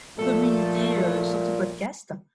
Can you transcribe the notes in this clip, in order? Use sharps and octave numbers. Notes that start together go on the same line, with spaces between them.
A#2 F3 A3 A4